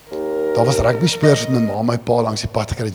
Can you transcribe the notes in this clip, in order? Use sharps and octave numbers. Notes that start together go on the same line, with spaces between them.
D#2 A#4
D#5